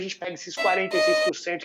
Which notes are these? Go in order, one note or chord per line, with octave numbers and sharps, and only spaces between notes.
E5
D#5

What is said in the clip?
gente pega esses 46%